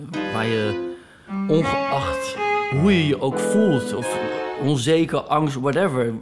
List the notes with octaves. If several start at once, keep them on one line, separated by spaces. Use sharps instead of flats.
F3 G3 D#4 B4 G#6
C4 F4
G3
C#4
C5
G#4
F#2
D3 E3 G#3 B3 B4
D#4 F#4 A4 C5 G#5 A#5